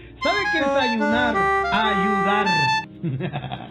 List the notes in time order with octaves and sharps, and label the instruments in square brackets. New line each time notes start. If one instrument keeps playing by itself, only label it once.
[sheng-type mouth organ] C6
G#5
C#4
A5
D4
G4
F5
G4
A5
A5